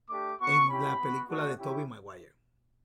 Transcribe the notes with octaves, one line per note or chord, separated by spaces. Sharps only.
A3 D4 G4 D6
B3 F#4 C#6
C#4 E4 G4 B5
B3 F#4
A3 D4 F#4
C#4 E4 G4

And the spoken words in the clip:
En la película de Tobey Maguire.